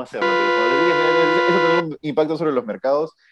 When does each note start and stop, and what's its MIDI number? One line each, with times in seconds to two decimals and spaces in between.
0.22 1.80 65
0.22 1.80 71